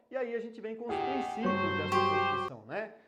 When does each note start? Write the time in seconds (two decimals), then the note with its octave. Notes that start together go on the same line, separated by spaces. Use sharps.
0.89 D#3 G4 G#4 F#5
1.44 G2 F#3 C5 C#5 C#6
1.92 F#4 G4 C#6